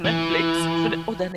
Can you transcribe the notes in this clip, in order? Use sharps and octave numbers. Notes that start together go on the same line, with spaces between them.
E3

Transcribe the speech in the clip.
Netflix för det, och den